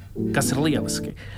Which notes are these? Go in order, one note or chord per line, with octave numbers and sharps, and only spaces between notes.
A2 F#3 A3 E4 G4
F#2 E3 B3
E3 A3 D4 A4